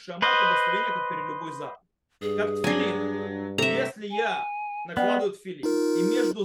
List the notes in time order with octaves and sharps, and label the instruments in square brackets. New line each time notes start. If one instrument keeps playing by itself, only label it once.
[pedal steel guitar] B4 C5 D#5
[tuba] G2 [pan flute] G#4
[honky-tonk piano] F#3 [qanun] D4 G#5
[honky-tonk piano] C3 A3 [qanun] E5 A#5
[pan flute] G#5
[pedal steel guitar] B3 [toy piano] C#4 B4 F#5 [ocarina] D5
[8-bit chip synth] D#4 F4 A#4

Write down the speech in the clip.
Шамар, это благословение как перед любой заповедью. Как тфилин. Если я накладываю тфилин, и между